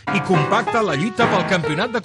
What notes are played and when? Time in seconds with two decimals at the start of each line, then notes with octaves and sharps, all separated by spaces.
0.07 C2 D3 F5 B5
0.33 D3 E3 G3 F#4 C5
0.67 G#4 G#5 A5
0.89 F#4
1.21 A1 E2 D#3 E3 G#3 A3
1.64 A4 A#4